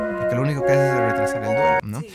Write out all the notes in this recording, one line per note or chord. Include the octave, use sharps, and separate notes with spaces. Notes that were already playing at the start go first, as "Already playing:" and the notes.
Already playing: F4 B4 D#5
C#4 F#4 C#5 F5
A#4 C#5 F#5 A#5